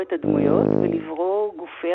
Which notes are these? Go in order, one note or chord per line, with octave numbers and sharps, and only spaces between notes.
G#1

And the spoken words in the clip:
את הדמויות ולברוא גופי